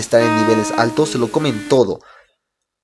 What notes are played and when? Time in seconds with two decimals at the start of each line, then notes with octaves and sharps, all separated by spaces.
0.19 D#4
0.93 G#3
1.37 D4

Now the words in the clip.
estar en niveles altos, se lo comen todo.